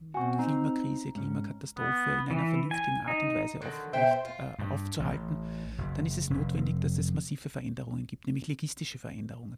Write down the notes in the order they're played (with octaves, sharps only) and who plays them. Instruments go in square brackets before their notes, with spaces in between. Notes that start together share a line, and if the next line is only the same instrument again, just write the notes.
[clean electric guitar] B2 C4 F#4 [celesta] G#5 C#6
[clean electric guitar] C4 D#4 [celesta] A#5
[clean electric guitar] G#2 C#4
[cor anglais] B3
[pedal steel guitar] E3
G#5
D#4
[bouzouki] D3 D#3 F#3
B2 C5 E5 G5
C5
F4
[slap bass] G2
A1
F#1
F1